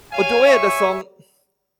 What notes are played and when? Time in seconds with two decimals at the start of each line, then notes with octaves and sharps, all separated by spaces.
0.12 C#5 F5 G#5
0.47 C#5 E5 G#5 C#6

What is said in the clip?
och då är det som,